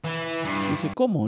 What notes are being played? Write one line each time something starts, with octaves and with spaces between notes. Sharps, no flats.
E3
G2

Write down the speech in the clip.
Dice, ¿cómo?